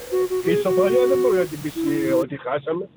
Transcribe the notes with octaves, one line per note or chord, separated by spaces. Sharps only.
F#4
F#4
F#4
G#4
F#4
E4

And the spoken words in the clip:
ε, Η ισοπαλία δεν μπορεί να την πεις ε, ότι χάσαμε.